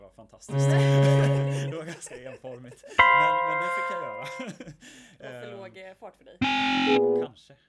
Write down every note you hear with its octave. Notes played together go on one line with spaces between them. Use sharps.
C#3
C5 F5 B5 C6
C4 G#5
A#2 B3 G#4